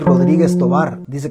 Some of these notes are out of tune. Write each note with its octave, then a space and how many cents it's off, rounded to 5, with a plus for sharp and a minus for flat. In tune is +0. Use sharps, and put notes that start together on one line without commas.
F3 +35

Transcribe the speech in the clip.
Rodríguez Tobar, dice